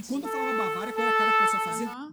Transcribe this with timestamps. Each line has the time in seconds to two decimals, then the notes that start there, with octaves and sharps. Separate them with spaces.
0.25 A4
0.97 A4